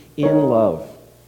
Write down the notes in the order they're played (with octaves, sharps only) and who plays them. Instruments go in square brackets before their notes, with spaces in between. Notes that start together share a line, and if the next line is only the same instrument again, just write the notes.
[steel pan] D#4 A#4 C#5